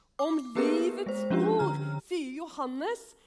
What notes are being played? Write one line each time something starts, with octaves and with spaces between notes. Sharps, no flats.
D6
A#3 B3 G4 G#4 A#4 B4
G#3 C5
F3 C#4 D4 F4 G4
D3 A#5 F6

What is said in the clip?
om livets ord, sier Johannes